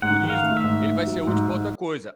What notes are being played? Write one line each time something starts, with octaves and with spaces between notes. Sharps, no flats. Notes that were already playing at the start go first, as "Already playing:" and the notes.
G#2 F#5
D#3
F5
A3
E5
G#2
G#2
F#3
G#2
G#2